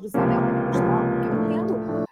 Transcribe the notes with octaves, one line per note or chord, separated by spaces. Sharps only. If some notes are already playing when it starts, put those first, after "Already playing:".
C#2 C3 F3 A#3 C#4
C#2 C3 F3 A#3 C#4
A2 F3 A3 D4
A2 F3 A3 D4